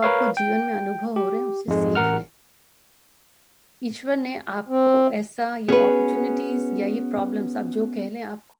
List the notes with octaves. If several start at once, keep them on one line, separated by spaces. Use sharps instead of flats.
A#4 B4 C#5 F5
G5
G4
F2 G#2 G#3
A1 A#4 F#5 F6
C4
B3 C#4 F#4 G#4 B4